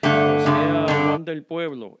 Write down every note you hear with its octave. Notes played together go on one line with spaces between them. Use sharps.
G2 D3 A3
G2 D3
G2 D3 D4